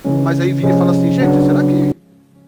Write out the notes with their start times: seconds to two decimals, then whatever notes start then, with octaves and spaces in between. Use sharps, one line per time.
0.05 C#3 E3 G#3 C#4
0.62 C3 F3 G#3 C#4
1.20 C#3 F#3 B3 D4